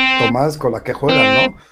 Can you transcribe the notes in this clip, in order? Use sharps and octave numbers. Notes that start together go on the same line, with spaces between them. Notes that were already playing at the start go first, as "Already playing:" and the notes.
Already playing: C4
C4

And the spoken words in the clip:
Tomás, con la que juegan, ¿no?